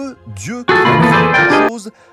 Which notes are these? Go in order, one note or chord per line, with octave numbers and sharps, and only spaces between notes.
F#4 G#4 A4
D2 B2 A#3 F4 B5
E3 A#3 B3 A4 B4
G#4 A4 B4 C5 D5
F4 A#4 C5 D5 G5
D4 G4 G#4 B4 D#5